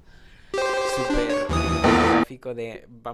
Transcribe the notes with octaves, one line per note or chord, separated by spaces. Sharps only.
G4 C5
D4
C#5
D#2 E3 D#6
A#1 E2 F4 A4 B4